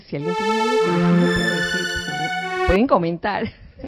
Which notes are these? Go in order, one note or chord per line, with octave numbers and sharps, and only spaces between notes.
A4
F3
A6
F#6
F#5
F#4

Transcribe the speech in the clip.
Si alguien tiene algo que decir, lo puede decir. Pueden comentar.